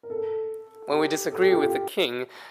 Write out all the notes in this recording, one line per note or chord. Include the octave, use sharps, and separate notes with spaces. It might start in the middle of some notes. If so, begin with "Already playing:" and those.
A#4
A4
G4
A4
G4
F4
G4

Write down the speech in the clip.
When we disagree with the king,